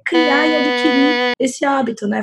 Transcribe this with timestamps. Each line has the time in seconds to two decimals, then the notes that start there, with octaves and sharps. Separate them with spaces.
0.15 B3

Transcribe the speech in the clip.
criar e adquirir esse hábito, né?